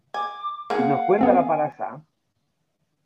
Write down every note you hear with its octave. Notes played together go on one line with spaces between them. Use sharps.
G#5 D6
A#3 G#4 F5 F#5
B3 C4 A4 G#5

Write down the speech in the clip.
Y nos cuenta la para allá